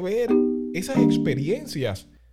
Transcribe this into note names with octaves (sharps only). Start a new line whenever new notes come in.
B3 D#4 G4
D#3 G3 A#3 D4 G4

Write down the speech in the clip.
ver esas experiencias